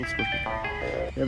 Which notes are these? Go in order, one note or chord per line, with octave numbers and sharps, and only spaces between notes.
E4
G5
D5
A2
G#4
B1
A#1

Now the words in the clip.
godt spørsmål. Jeg